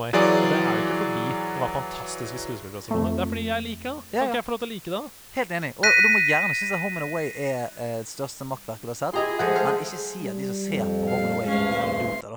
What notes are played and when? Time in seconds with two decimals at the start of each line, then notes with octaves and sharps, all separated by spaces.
0.13 E3 F#3 F4 G#4 D5
2.91 F2 A3
5.83 F#6 A#6 B6 D#7
9.13 E4 F4 G4 G#4 D#5 A#5 C6
9.39 F3 G#3 A3 E5 F#5
9.55 A4 C5 F5
10.21 G3
10.66 F2 F3
11.08 F5
11.45 D2 G2 G#3 C#4 F5
11.84 F2 C6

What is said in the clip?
Away. Og det er jo ikke fordi det var fantastiske skuespillerprestasjoner, det er fordi jeg liker det. da Ja, Kan ja. ikke jeg få lov til å like det? da? Helt enig. Og, og du må gjerne synes at Home and Away er eh, det største makkverket du har sett. Men ikke si at de som ser på Home and Away, er noen jævla idioter.